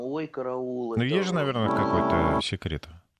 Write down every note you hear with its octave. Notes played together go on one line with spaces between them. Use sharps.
C3 G3 A3 C#4 E4